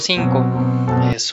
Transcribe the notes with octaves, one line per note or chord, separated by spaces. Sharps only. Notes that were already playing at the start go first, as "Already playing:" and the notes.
B2 F#3 C4
B2 F#3 C4
B2 F#3 C4 A4 A5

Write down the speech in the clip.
5, es